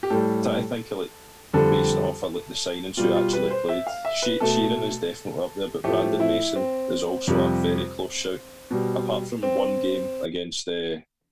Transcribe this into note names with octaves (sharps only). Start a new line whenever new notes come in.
G4
A2 G3 A4
F2 D3 G3 A4
B2 G3 F4
F4
B4
C5
E5
F5
E5
B4
B2 A3 A4
A2 F3 A3 G4
E4
C4
F2 C3 G3
B2 G3
C4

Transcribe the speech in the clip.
I think like based it off of like the signings who actually played, She- Sheeran is definitely up there, but Brandon Mason is also a very close shout. Apart from one game against the